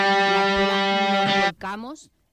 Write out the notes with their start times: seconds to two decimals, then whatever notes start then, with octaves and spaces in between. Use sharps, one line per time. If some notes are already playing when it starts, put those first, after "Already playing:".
Already playing: G3
1.27 G3